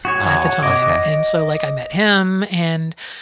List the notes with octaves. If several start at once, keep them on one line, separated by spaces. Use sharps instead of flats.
F#4 G#4 C#5
D#5 D6